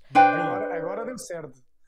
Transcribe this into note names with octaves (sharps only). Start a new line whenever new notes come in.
D4 B4 C5 G5